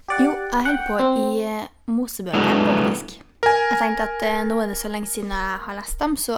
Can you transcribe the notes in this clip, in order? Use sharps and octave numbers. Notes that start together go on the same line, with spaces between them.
G4 D5 F#5
F#5 G5
C4
F#3 G#3 A3 B3 D4 E4
A#4 G#5